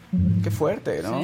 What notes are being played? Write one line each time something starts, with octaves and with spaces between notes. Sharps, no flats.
F#3
F#2
F3
G#2